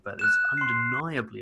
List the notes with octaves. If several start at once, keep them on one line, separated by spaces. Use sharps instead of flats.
F6 F#6 E7
C6 C7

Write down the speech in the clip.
but there's undeniably